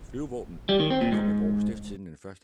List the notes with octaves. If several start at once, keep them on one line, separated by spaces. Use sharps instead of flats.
G3
D#3
C4
A#2
G#2